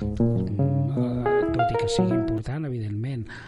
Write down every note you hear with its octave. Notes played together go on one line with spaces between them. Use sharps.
G#2
A#2
F#2
C#3
B2
G#4
E4
F5
A#4
F#3
E4